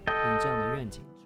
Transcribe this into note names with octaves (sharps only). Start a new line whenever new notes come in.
A4 D#5 G5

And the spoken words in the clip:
令这样的愿景